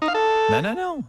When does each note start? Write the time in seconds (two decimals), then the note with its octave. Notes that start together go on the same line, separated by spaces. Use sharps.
0.02 D#4
0.08 F5
0.14 A4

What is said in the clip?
Non, non, non.